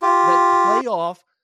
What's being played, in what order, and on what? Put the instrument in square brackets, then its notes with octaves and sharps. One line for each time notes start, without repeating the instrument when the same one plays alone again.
[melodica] F4 G4